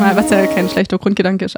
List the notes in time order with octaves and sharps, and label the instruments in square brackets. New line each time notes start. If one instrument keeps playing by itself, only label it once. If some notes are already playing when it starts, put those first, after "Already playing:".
Already playing: [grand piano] G#3 [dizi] F5
[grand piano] D#4
[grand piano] C#4 [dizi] D#5
[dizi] A#4